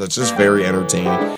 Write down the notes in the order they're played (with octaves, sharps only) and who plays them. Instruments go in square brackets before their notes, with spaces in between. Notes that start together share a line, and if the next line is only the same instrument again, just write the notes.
[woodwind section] G2 A#3
[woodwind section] A2 E3 [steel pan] A3 G5
[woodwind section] A3 B3 E4 [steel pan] G4 C5
[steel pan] G#3 D4 G#4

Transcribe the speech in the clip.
That's just very entertaining,